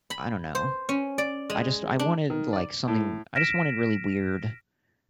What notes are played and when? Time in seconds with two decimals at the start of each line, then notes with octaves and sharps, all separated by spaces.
0.10 B5
0.55 C5
0.89 C#4
1.18 D5
1.50 G#3
1.99 D4
2.30 D#3
2.53 D5
2.88 A2
3.35 F6 A#6 B6 D7 E7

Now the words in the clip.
I don't know. I just I wanted like something. I just wanted really weird,